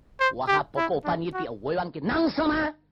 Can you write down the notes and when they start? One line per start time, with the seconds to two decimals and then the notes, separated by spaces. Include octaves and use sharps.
0.20 C5
0.48 G4
0.77 E4
1.04 D4
1.33 F#4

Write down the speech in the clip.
我还不够把你爹吴元给囊死吗？